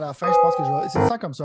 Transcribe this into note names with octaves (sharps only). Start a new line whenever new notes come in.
B4 C5 G#5 D#6
G5
G#1